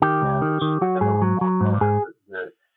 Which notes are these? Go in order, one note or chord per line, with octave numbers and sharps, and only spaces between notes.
D#3 G4
C#2
D#3
D#3
F#3 F#4
G#2 G#4
F#3
F#3
G#2
G#2 G#4